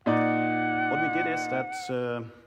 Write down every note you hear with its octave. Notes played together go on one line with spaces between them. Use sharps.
A#2 D#4 D5 F#5